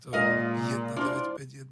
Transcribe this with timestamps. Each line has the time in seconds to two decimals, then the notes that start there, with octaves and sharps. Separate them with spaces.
0.13 A#2 G#3 A#4 D#5 F5
0.96 D4 E4 F4 C5 D5